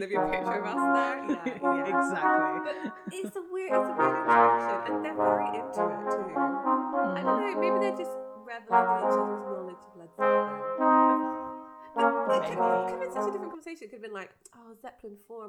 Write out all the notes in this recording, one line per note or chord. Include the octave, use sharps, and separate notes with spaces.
D#3 F#3
F#3 A#3
C#4 F4
C#4 F4
C#4 F4
D#4 F#4
G#3 C4
C3 D#3
A#2
G#2
G#2 C3
F3 G#3
G#3 C4
C#4 F4
C4 D#4
C#4 F4
C4 D#4
G#3 C4
F#3 A#3
G#3 C4
G#3 C4
C4 D#4
A#3 C#4
G#3 C4
F#3 A#3
G#3 C4